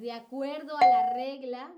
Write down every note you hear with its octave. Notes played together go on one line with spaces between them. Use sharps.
F#5